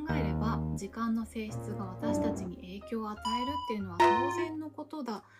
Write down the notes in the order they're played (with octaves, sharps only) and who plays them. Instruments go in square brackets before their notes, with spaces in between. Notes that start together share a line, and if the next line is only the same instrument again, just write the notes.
[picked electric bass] D#2
[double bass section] A#2
[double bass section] G1 F#2 A2 [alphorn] D4
[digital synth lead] B5
[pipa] B3 E5 A#5 [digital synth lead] F4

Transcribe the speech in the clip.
えれば時間の性質が私たちに影響を与えるっていうのは当然のことだ